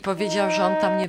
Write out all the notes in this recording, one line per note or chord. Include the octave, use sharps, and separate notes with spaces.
D#4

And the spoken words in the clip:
powiedział, że on tam nie